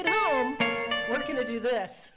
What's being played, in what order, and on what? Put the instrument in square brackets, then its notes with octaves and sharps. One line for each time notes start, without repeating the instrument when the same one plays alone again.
[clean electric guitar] A4
A#3 C#5 F5
D5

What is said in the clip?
stay at home, we're going to do this.